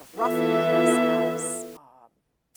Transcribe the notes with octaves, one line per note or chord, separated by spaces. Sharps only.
E3 B3 F4 A4 E5